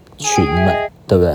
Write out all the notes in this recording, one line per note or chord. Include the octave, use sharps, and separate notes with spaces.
G#4 G#5
G5
G5
E5
D#5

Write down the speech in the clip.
群们，对不对？